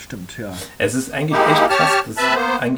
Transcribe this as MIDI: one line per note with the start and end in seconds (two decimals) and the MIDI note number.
1.32 1.66 56
1.32 1.66 58
1.32 1.66 63
1.32 1.66 64
1.32 1.66 67
1.69 2.00 67
1.69 2.00 73
1.69 2.00 81
1.69 2.00 89
2.17 2.34 48
2.17 2.34 71
2.17 2.34 76
2.17 2.34 81
2.17 2.34 83
2.34 2.56 58
2.34 2.56 59
2.34 2.56 72